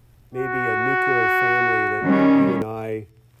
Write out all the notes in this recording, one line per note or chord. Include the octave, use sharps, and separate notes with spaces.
F#4
D#3 G3 C#4